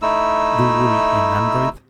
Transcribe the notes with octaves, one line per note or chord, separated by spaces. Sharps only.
A3 D#4 E4 E6